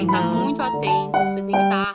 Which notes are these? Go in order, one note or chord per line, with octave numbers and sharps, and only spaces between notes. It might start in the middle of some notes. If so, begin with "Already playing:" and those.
Already playing: G#2 E3
B5
A#5
A3 A#5
A#5
D3
A5
G3 F#5
G3 G5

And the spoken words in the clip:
tem que estar tá muito atento, você tem que estar.